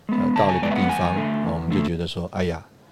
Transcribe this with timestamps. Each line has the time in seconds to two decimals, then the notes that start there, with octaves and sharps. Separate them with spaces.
0.09 G#3 B3
0.35 C#3 A5
0.49 G#5
0.62 G#3 B3 D5
0.71 E5
0.76 F#5
0.89 E2 G#5
1.16 D3 A3
1.43 E2
1.71 D3 A3